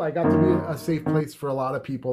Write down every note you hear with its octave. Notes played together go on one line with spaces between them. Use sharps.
F#2 D#3 A#3
D#3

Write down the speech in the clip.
I got to be a, a safe place for a lot of people.